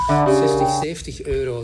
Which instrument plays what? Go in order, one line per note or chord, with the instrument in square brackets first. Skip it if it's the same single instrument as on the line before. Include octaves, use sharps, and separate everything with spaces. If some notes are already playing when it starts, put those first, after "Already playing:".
Already playing: [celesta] B5
[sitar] D3 [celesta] E5
[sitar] C#3 [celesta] G4
[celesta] A#4
G5